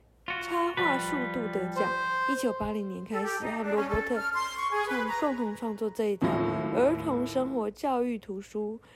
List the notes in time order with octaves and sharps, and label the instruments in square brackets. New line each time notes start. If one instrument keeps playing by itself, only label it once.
[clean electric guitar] F4 F#4
F3 G3 B4
[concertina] C5
[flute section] A4
G4
D#4
D4
C#4
A4
F6
C6
C#6
G#4
B4
A#5
[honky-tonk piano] D#2 A2 F#3 A3 F4 A#6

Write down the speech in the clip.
插画速度得奖。一九八零年开始和罗伯特创共同创作这一套儿童生活教育图书，